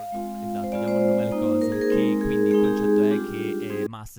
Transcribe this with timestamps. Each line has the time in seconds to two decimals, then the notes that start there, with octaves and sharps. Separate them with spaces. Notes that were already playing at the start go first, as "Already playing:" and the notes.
Already playing: F5
0.12 G#3 C4 F4
0.64 C5
0.72 G#3 C4 F4 D5
0.88 C5
1.02 C5
1.32 A#3 D#4
1.61 A#4
1.72 G#4
1.81 A#4
1.92 G#3 C4 D#4
2.21 G#4
2.51 G#3 C4 D#4 G#4
2.64 G4
2.77 G#4
3.11 G3 D4 F4 G4
3.70 G3 C4 D#4 G#4